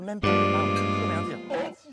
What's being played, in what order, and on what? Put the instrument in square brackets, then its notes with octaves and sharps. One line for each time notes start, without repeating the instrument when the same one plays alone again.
[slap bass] G2 [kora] F3 G3 B3 [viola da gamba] G#3 A#3 F4 [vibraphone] D6